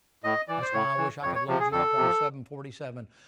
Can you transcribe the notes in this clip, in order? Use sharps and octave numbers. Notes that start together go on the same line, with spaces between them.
A2 D#5
E3 D5
C5
A2 C#5
E3
F2 C#5
C#5
C3 F3
G#4
F2 A4
C3 F3